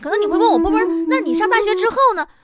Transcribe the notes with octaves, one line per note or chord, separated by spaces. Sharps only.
G#4
E4
E4
D#4
F#4
E4
D#4
D#4
E4
F#4
G#4
F#4